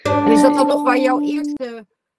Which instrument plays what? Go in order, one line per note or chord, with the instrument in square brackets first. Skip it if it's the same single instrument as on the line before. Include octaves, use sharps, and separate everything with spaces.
[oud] D4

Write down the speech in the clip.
En is dat dan nog waar jouw eerste